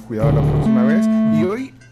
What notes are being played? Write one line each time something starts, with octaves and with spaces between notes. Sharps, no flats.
D#1 D3
A3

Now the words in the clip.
cuidado la próxima vez. Y hoy